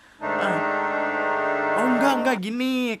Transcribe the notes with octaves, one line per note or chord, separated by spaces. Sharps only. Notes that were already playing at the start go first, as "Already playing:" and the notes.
G#2 D#3 A3 D4 D#4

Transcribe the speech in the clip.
Ah. Oh enggak enggak gini.